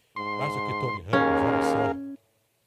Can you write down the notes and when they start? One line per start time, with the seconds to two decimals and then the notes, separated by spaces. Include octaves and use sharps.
0.16 G#2 C6
1.13 D#2 C#4 G#4 A#4 F5